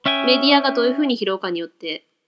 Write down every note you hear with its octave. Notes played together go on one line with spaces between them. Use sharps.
C#4 E5 G5 G#5